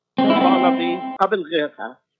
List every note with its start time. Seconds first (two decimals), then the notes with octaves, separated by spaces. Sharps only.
0.18 C4
0.24 G#3
0.30 E4
0.36 B3
0.41 C4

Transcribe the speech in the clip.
مطالبة قبل غيرها